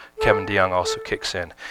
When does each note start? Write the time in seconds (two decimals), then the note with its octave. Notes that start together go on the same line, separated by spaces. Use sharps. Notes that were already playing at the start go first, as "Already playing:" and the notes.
0.18 A4
0.84 A4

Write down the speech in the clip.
Kevin DeYoung also kicks in.